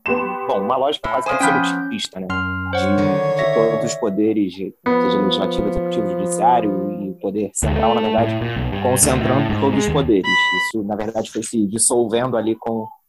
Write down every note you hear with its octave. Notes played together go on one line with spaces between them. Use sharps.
B3 G4 C6 E7
A2
A#2 C5 G#5 D#6
F3 B3 C#4 G5 G6
F#2 C6 F6
C5 C#5 F#5
D3 D#3
E5 A#6
F3 B3
D2
A3
A2
A#2
B1
G2
D2
A2
G#2
G#3
D#2
B5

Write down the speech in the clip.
Bom, uma lógica quase que absolutista, né? De, de todos os poderes, seja legislativo, executivo, judiciário e poder central, na verdade, concentrando todos os poderes. Isso, na verdade, foi se dissolvendo ali com,